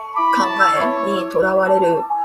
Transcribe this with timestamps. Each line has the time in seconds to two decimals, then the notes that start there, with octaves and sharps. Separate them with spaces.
0.15 B5
0.43 A5
0.73 C#5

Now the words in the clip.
考えにとらわれる